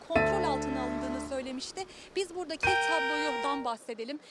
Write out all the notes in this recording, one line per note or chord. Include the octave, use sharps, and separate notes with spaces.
D2 D3 A4 E5 A6 D#7
A#4 G5 G6 D#7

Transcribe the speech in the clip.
kontrol altına alındığını söylemişti. Biz buradaki tablodan bahsedelim.